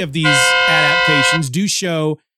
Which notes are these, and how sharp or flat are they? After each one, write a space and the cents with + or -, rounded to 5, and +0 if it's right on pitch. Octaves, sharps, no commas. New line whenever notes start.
C5 -20 F5 +40 B5 +0